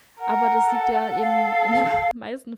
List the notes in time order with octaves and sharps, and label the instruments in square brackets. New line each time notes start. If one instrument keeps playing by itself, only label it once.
[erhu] A#4 [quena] F#5
[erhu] A4
[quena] F#5
[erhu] A4 [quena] F5